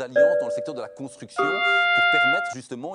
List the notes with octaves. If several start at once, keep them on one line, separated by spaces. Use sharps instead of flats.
B4 D5
G4 F5 D#6